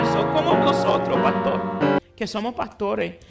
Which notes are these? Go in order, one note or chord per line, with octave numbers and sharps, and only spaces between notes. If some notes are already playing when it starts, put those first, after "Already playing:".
Already playing: E2 C#3 E3 A#3 C#4
A#1 A#2 F#3 C#4
G2 F#3 A#3
D3 G3 C#4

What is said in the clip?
Eso, como nosotros, pastor, que somos pastores.